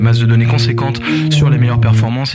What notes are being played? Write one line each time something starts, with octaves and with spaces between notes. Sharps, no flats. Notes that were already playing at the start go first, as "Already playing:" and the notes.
Already playing: A#2
D#3
D3
A#2
A2